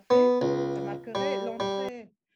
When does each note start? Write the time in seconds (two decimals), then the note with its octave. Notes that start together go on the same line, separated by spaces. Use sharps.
0.10 B3
0.41 C#2
1.15 G3
1.60 G3